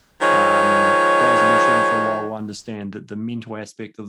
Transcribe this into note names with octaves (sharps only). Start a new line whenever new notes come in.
D#3 F3 G#3 C#5